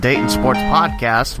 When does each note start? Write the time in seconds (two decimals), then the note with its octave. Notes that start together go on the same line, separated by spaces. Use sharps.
0.15 G#3 D#4 F5
0.54 G5 A#5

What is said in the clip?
Dayton Sports Podcast